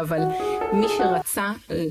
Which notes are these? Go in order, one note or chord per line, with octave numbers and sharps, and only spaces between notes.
F#4
G#4
A4
G#4
F#4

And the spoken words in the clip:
אבל מי שרצה